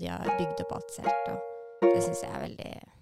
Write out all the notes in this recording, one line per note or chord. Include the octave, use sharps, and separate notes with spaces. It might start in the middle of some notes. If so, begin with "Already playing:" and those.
A#4 C#5 G#5
A#4 C#5 F5 G#5
F4 A#4 C#5 F5